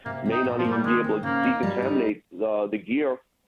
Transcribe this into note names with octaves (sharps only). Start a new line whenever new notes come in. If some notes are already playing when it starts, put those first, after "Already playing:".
C3 A#3
C4
D#4
A#2
F3
A#3
G3
D#3 G#3
C4
C#3 A#3
D#4
G3
D#4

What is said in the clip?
may not even be able to decontaminate uh, the gear